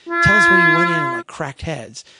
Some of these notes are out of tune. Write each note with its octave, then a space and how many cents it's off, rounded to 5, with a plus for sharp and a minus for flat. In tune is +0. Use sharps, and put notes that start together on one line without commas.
F4 -40